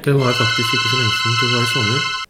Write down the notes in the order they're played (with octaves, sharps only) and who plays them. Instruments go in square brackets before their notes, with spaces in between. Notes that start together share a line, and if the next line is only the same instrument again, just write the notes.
[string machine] C6 E6 F#6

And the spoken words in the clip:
Det var faktisk ikke så lenge siden. Jeg tror det var i sommer.